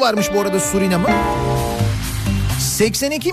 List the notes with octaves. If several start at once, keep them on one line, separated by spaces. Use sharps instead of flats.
F2 C#3 D4 D5
A#2 G#3 E4 F5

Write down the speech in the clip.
varmış bu arada Surinam'ın. 82